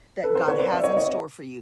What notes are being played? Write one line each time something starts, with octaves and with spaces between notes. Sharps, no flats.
A4 B4
A#4 C5
B4 C#5
C5 D5
D5 E5
C#5 D#5
C#5 D#5